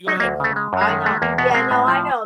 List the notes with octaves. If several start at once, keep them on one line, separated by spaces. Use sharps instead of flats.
F#3 D#4
A#3
D2
C#3 A3
G#3
F#2
G#3
D#3
G#3 A3
E2 A#3
B2 B3
G#3 C4
A2
F3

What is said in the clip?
Go ahead. I know. Yeah, no, I know.